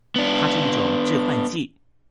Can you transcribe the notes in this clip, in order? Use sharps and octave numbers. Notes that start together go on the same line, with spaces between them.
B3 D4